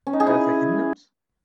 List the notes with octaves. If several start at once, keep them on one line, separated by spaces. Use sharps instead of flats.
C#4
D#4
G#4
E4